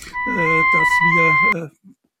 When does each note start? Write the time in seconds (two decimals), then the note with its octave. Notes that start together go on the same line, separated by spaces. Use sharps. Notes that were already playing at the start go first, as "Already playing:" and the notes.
0.14 B5
0.36 B5
0.46 C6
0.79 B5
0.90 B5
1.00 B5
1.11 C6